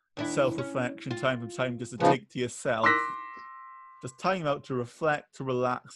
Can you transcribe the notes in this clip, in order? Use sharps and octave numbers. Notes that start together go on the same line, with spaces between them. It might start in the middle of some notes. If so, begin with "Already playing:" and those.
D#2 D4 E4
C#4
F4
C#3 F3 B3 D#4
C6 D6 E6 F#6 A#6 B6